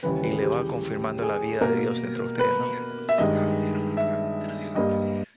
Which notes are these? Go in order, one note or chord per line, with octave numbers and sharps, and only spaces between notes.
D#2 C#3 E3 G3 B4
B4
G#4
G4
G#4
B2 A#3 A#4
B4
E5
G2 D#3 G#3 D#5
E5
G2 G3 A#3 D#5